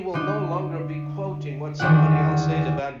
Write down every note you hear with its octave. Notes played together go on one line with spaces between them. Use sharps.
D3 D#4
E2 D3 D#3 D4 E4 F#5